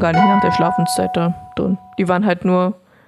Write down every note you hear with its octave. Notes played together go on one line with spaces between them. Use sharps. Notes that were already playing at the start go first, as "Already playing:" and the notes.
F#5 B5